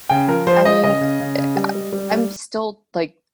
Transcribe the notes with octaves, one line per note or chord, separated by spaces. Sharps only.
C#3 G5
F3 A#4
F3 C5
F3 D#5
C#3 D#5
C#3
C#3
C#3
G3
G3
G3
G3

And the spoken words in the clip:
I mean eh, I'm still like